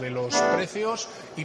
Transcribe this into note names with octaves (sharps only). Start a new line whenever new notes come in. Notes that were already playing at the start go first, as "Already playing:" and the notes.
G2 E3 A3 B3 D4